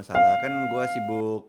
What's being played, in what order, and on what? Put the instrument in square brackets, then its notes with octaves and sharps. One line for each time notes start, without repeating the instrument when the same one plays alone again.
[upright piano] F5